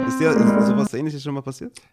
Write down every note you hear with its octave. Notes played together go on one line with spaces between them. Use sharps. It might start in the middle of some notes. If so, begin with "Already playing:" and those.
Already playing: C4
A#3
G#3
G3
G#3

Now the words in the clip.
Ist dir sowas ähnliches schon mal passiert?